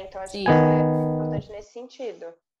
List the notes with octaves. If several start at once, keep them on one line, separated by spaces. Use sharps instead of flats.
D#3 B3 G#5